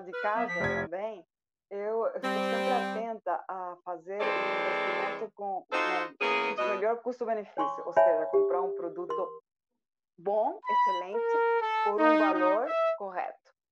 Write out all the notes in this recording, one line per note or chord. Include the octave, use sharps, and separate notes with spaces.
B4 F6
F#3 A#3 B3 E5
F3 B6
F1 G#6
G3 C4
E3 G#3 C4 A4 C5 D5
D#4 F4 F#4 A4 C5
E3 A#3 B3 C#4 G#4
B2 D#5
C#5 G#5 C6 C#6
C5 C#5 E5 G#5 A5 B5
G4
A#4 C6
B5
A#4
A4
D#4
D#4
E5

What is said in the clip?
de casa também, eu estou sempre atenta a fazer o investimento com, com melhor custo-benefício, ou seja, comprar um produto bom, excelente, por um valor correto.